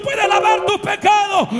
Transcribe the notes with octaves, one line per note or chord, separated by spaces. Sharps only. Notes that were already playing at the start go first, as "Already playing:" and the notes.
F#4 C5 D5 F5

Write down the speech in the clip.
puedes lavar tu pecado